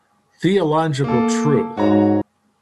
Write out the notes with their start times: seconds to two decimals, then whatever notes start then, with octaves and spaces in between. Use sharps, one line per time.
1.04 A#3 A4
1.77 G#2 F#4 C#5 A#5